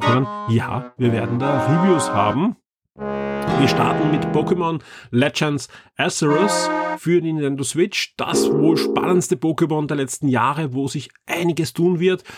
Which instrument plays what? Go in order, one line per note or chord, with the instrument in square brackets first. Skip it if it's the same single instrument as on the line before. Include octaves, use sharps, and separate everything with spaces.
[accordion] G#3 D4 A#5 B5 C#6 D#6
G#3
B2
G2 A#2
F#3 G#3 C4 D#4
[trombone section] C#2 G#3
[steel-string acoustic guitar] E3 A#3 G4
[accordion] F3 D#4
[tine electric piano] A3 C#4 F4 G4 G#4 A#4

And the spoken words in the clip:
können, ja, wir werden da Reviews haben. Wir starten mit Pokémon Legends Arceus für Nintendo Switch. Das wohl spannendste Pokémon der letzten Jahre, wo sich einiges tun wird.